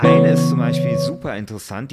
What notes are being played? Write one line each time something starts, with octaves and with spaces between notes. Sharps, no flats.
C#3 E3 B3 C#5